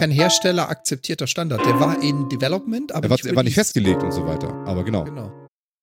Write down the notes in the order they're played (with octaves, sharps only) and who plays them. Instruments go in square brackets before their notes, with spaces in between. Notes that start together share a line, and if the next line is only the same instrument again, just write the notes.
[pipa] E4 A5
[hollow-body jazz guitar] C#4 D4 F4 F#4 B4 C5
[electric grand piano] C#3 A#4 [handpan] D4 F4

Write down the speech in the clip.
kein Hersteller akzeptierter Standard. Der war in Development, aber Er war, nicht er war nicht festgelegt und so weiter. Aber genau. Genau.